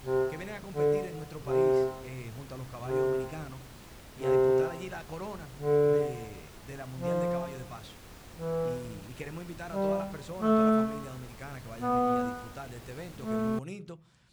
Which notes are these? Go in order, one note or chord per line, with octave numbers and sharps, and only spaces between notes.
C3
D3
C3
C3
C3
D3
F3
E3
G3
A3
B3
A3